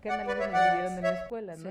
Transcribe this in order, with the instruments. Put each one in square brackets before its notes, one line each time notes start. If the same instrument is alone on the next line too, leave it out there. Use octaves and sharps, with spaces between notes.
[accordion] D5 F#5
B4 D5
C#5 E5
D5 F#5
C#5 E5